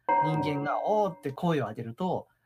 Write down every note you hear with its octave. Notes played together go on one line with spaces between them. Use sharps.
D4 C#5 F#5 A5 A#5 C6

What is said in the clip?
人間が、おーって声を上げると、